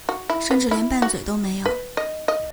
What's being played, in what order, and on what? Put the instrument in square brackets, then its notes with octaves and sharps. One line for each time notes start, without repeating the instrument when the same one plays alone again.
[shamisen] F#4
E4
B3
E4
F#4
B4
D#5
D#5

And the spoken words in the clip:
甚至连拌嘴都没有。